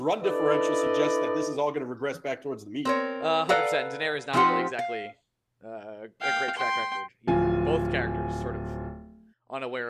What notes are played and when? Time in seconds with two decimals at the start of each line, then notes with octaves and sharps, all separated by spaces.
0.23 D4 E4 A4 B4 D5 D#5
2.85 C4 A#4 C#5
3.49 A4 B4 D5 F5 F#5 A#5
4.33 F3 C4 D#4 F4 G4 F#5
4.79 F5
6.21 F5 G5
6.57 G5 C6
7.27 D1 F3 F4 G#5